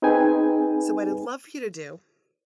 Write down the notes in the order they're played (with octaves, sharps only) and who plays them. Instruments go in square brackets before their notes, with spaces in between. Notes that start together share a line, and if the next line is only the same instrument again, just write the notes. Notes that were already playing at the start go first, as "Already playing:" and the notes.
[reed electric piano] C4 D#4 G#4 B4 G5 G#5